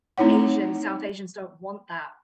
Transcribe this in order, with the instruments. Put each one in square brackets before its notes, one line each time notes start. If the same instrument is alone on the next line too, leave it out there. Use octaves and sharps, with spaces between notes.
[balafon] A3 C4 D#4 E4 C#5 F#5